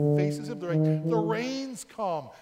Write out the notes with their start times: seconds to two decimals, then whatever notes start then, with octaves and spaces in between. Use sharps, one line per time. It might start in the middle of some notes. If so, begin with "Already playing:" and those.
Already playing: D3
0.70 D#3
1.04 E3